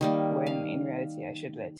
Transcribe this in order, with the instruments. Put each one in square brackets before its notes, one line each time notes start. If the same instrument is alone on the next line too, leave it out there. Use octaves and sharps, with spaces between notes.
[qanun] D#3 G3 A#3
F5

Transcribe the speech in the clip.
when in reality I should let